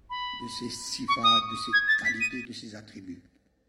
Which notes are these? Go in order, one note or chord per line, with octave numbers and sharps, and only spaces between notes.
B5
C#6
D#6
G#6
A6
B6
D#7